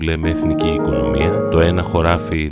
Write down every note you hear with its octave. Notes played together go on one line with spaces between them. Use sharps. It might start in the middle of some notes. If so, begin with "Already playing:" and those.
A#1 D#4
D#4
D#3
G#4
A#1 A#4
C#5
G#2 A#4
G#4
A#1 C#5
D#3
A#1
A#4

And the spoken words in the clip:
λέμε εθνική οικονομία, το ένα χωράφι